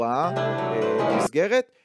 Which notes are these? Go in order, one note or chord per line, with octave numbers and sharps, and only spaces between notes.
C3
A3 D4 E4
F#3
B4 C5
E3 G#3 B3 C#4
E3 F#3 G3 A#3